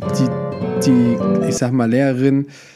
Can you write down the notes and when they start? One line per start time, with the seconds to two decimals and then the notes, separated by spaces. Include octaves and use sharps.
0.02 C#3 F3 G#3 D5
0.31 D5
0.52 C5
0.61 B2 F#3 A3 C#5
0.76 C5
0.90 B4
1.05 C5
1.20 C#3 E3 G3 A#3 D5
1.42 E5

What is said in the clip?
die, die, ich sag mal, Lehrerin,